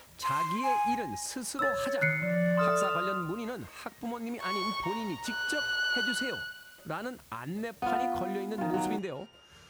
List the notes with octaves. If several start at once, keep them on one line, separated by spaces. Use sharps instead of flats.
C6
G#5
C#5 E6 A6
D#3 F#6 C7 C#7
F3 D5
A4 E5 C6 D#6 F6 E7
F6 F7
C#6
A#5
F#6
B3 F4
D#3 F4
F#3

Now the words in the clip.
자기의 일은 스스로 하자. 학사 관련 문의는 학부모님이 아닌 본인이 직접 해주세요. 라는 안내판이 걸려 있는 모습인데요.